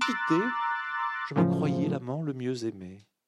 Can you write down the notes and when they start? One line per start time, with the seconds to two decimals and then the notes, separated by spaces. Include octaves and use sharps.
0.01 A#5 C6 D6 E6 F#6 A6
1.36 F#2 A2 C#3 F3